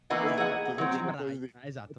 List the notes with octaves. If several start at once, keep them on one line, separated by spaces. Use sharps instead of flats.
E3 A#3 B3 D#4 E4 F#4
G#4 F#5
F#3 C4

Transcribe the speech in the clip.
Esatto, O Jim. Ryan, esatto.